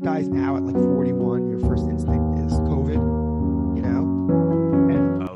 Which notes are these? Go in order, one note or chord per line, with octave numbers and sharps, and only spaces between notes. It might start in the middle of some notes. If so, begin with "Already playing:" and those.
Already playing: F#3 C#4
F#2
F#3 B3
F#3
D#2
D#2
D#2
D#2 A#3
F#2
F#2
E3 C#4
E4
F#2 C#4
C#4